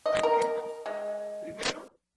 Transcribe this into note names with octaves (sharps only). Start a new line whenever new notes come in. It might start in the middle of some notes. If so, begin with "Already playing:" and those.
D#5
A#4
G#3